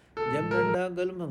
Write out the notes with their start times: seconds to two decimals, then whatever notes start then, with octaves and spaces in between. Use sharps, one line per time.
0.17 A2 E3 G#3 A4
0.51 A#4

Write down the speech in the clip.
ਜਮ ਡੰਡਾ ਗਲ